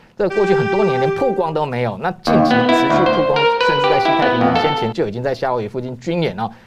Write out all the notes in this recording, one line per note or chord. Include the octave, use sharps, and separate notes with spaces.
G4
D#2
B3
E4
D2
C5
A#4
B4
G4
E4
B3
F2
A4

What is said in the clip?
这过去很多年连曝光都没有，那近期持续曝光，甚至在西太平洋先前就已经在夏威夷附近军演哦，